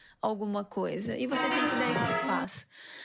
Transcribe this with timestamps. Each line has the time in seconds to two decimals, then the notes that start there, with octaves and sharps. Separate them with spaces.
1.31 A#3 B3 D#4
1.50 D4 E4 F4
1.63 G2 A#2
1.86 F3 A#3
2.04 G#4 A#4 E5
2.22 C4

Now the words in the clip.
alguma coisa e você tem que dar esse espaço.